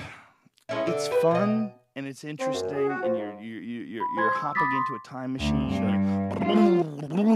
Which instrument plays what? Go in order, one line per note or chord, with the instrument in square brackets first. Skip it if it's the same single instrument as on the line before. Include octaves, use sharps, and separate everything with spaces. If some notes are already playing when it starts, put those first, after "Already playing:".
[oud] G#3 C#4 E4
D3
G4 B4
B2 D#5
[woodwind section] C4
F#2
G#4
F#4
F3
G#2
[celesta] B5
C5 G#5 C6 G#6
E6
B5 D6 D#6 A6 B6
C6
[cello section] D2
G2
F4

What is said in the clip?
It's fun and it's interesting, and you're you're you're you're, hopping into a time machine. Sure.